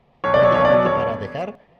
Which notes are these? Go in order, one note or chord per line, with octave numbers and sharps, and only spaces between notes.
B1 C#5
D5
B2 F#3 C#5
B1 C#5
D5
B2 F#3
E1 C#5